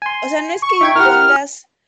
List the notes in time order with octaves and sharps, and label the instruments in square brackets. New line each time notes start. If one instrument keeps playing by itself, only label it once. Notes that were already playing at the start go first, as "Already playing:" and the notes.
[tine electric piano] G#5 C6
[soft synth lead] C#6
[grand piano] D#4 [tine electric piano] E5 G5 G#6
[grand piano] E4 G4 [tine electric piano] A#4 F#5 [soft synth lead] F6